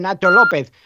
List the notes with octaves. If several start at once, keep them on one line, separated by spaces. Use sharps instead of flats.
F6